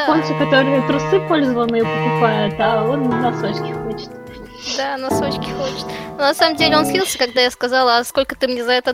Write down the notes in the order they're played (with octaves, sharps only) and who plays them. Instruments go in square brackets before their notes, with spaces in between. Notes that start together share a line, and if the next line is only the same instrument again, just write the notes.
[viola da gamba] D#3
D#3
[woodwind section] D#3 [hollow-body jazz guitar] A4 E5 [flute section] C#6
[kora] B2 A3 E4 [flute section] F4 G#4
[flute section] B4
[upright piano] A1 D#2 G3 E5 A5
F5
G#2 C#3 C#4 A4 F#5 E7